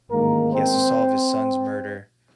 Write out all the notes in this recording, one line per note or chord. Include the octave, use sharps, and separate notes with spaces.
A1 G#2 D#3 G#3 A#3 A#4
C4 C5